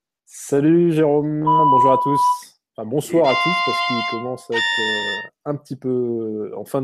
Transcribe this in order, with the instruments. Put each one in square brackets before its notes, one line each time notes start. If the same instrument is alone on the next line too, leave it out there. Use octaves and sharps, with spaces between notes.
[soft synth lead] B5
[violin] F5 C6
A#5 A6